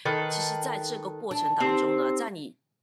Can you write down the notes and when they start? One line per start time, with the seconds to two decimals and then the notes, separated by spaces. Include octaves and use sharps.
0.05 D#3 A4 B4
1.31 D4
1.60 C4 D#4 G4